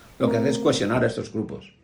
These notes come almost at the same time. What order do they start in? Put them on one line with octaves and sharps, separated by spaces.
C4 A3 A#4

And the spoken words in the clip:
lo que hace es cohesionar a estos grupos.